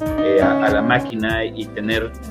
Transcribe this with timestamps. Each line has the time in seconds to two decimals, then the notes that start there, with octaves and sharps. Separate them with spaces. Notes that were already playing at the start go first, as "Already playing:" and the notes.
Already playing: D#4
0.18 D#4
0.42 C#4